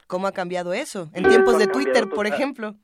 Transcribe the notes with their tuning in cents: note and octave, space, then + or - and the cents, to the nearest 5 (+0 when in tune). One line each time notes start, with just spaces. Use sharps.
G4 -40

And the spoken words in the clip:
¿Cómo ha cambiado eso? En tiempos de Twitter, por ejemplo.